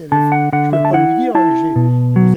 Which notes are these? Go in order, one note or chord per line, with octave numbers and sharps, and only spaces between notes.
D3 A5
F#5
D3 F#5
E5
A5
E4 F#5
E4 A5
B2
F#3